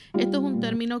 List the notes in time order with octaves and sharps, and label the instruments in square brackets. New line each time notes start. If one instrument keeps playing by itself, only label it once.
[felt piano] G3 F4
A#2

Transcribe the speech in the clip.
esto es un término